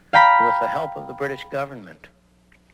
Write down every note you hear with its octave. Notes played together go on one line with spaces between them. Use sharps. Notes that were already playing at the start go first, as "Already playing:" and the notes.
F5 G5 A#5 B5 B6